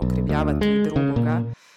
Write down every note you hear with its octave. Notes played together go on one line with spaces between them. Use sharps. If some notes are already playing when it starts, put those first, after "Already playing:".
B1
D2
G#3
C#3
A#2